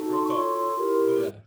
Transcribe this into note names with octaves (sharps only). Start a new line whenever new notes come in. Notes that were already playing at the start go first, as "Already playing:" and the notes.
Already playing: D#4 F#4 A4
C6
C#6
F4 A4 C#5 C6
E4 G4 A#4